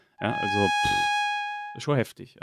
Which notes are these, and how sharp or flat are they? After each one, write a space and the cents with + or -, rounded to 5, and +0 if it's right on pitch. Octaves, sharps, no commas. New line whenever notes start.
G#5 -5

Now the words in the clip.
Ja, also pff, ist schon heftig.